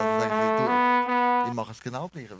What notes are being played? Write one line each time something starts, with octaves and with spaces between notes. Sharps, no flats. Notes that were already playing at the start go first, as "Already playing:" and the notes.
Already playing: A3
A3
B3
B3